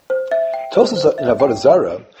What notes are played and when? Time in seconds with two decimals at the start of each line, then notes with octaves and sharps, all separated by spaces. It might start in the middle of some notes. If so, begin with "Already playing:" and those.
0.10 C5
0.31 E5
0.54 G5
0.75 C5
0.96 C5
1.18 E5
1.40 G5